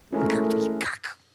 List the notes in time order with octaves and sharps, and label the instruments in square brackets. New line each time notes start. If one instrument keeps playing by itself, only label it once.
[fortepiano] E3 G#3 [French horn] A3 [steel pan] C#4 A#4